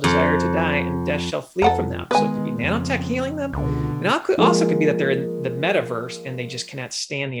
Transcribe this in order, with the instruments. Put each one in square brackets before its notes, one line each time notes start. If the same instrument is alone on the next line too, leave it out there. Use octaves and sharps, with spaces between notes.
[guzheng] F2
[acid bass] F2 [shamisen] A4 F#5 A#5
[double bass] D#3 G#3 [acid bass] B3 [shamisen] B4 G#5
[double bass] F2 C#3
[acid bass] C#2 [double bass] B2 D3
[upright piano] F3 G#3 A#3